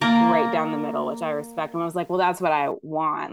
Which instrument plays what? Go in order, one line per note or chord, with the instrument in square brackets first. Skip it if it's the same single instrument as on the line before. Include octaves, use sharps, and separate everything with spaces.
[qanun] A#3 A#4 D5 A#5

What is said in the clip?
right down the middle, which I respect. And I was like, well, that's what I want.